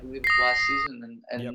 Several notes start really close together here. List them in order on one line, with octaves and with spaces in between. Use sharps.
C7 A#6 D#6